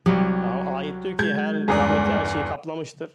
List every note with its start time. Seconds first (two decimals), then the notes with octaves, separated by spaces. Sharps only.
0.06 C2 F#3 G4
1.19 G#3 G6 G#6
1.68 G1 E2 C#4 G#4 D5 A#5